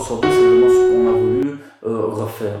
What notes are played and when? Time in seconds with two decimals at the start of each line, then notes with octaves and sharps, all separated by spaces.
0.23 F#4